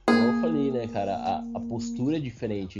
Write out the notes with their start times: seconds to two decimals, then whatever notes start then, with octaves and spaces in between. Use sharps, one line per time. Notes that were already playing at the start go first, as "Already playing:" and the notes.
0.08 A#3 G#4